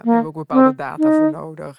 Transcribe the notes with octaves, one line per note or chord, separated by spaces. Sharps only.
A#3
C4
D#4